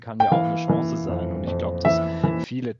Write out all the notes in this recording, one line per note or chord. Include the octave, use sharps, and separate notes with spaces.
G5
E3 F5
E3
F2
F2
E3 E5
E3